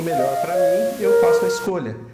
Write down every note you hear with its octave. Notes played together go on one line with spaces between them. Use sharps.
F5
D#5
F5
C#5
A#4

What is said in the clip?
melhor para mim, eu faço a escolha.